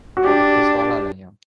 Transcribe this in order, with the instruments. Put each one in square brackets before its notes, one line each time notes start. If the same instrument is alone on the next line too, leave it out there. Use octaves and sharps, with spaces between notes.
[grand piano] F#4
[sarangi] D4 [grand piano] G4